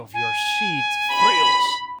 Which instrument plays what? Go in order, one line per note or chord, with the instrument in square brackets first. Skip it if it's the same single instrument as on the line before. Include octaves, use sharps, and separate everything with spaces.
[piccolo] G#5
[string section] B5